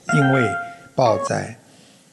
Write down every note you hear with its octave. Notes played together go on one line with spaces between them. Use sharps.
F5
G5
F5
F5
C#5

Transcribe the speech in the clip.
因为暴灾，